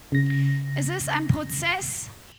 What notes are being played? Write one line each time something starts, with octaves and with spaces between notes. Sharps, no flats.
C#3 A#6